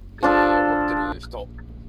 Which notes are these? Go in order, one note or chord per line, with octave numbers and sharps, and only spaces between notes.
F3 D4 A4